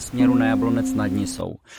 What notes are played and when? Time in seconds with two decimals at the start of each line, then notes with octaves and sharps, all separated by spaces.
0.20 C4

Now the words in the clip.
směru na Jablonec nad Nisou.